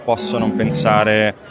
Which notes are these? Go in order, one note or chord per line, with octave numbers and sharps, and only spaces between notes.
G#3 A3 F#4
G3 C4
D3 E3 G3 A#3 B4
A3 C6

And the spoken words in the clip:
posso non pensare